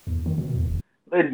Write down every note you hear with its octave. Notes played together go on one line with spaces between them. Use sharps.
E2
D#3
B2
E2
D#1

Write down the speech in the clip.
Ladies